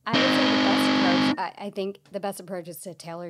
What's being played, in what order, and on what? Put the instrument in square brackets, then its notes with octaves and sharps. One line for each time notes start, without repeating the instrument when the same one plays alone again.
[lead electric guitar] C4 D#4